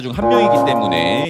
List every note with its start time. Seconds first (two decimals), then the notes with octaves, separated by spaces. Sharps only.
0.22 A#2
0.33 G#3
0.44 A#2
0.55 C#3